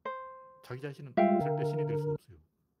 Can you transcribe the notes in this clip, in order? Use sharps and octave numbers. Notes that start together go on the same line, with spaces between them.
C5
G3 G#3 F4 E5 F5 G5
D3 A#4